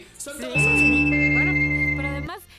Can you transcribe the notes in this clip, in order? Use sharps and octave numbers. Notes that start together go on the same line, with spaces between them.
D2 E7
D5 C7